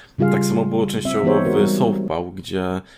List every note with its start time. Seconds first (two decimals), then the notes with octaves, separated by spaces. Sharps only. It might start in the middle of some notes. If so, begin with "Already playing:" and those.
0.18 C#3 G3 F4 G#4 F5
1.05 C4 E5
1.23 E3 B3 D#4 G4 C5 C#5
1.45 G#3 F#4 A#4 C5
1.58 G3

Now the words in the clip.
Tak samo było częściowo w Southpaw, gdzie